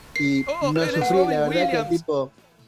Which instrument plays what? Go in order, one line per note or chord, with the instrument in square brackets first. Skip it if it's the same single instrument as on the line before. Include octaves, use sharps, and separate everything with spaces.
[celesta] C7
B4
F#5
F5